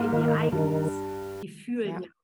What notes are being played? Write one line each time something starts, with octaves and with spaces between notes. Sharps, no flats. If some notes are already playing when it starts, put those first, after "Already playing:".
Already playing: G#2 G#3 A#3
D#3
G2 D#3 G3